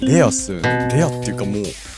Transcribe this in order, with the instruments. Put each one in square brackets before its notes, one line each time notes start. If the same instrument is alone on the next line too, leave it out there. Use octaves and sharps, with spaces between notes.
[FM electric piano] C4
[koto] B2